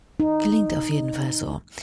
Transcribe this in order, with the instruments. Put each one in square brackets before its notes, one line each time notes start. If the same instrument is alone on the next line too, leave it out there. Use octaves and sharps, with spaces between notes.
[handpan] D#4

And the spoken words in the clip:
Klingt auf jeden Fall so.